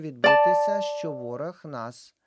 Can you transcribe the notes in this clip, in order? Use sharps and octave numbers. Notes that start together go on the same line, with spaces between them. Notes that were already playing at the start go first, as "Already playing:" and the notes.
D5 A5